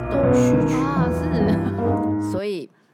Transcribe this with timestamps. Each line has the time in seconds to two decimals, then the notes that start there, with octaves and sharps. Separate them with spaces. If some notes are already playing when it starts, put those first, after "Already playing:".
Already playing: B1 A#2
0.14 C#4
0.23 B2 B3
0.53 D#3
0.96 E2 E3
1.32 E3
1.40 G2 G3
1.78 A#3
1.84 G#2 G#3